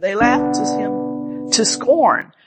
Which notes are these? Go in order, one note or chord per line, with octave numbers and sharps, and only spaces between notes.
B3 D4